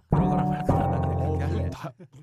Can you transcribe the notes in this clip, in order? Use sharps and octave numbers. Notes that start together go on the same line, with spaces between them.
D3 F#3
F2 C3 D#3